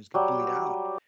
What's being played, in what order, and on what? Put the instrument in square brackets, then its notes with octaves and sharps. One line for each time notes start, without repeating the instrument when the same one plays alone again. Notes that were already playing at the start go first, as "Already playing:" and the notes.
[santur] F#3 G3